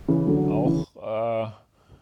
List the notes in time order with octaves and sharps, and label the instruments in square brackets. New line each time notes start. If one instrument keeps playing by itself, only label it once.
[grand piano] C#3 E3
D3 F#3
C#3 E3